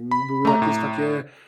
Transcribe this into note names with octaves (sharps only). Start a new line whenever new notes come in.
B5
C3 A3 A#5
A2